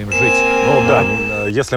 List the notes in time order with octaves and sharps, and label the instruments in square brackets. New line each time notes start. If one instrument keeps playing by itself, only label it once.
[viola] A#3 [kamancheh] C4 [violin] A#4 G#5 [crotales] E7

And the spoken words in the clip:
им жить? Ну да, да э, если